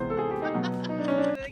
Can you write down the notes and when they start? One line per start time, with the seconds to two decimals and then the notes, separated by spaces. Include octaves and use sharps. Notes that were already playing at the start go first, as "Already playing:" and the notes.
Already playing: C3 E3 G#3 B3 C5
0.10 A4
0.19 G#4
0.31 G4
0.42 D#4
0.54 B2 F#3 B3
0.89 D#4
0.99 D4
1.08 C#4
1.18 D4